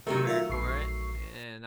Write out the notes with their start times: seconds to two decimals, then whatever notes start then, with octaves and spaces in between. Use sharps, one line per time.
0.07 C3 D#3 F#3 A3 G4 A#4
0.27 F4 A#4 E5
0.49 A#1 C#6 C7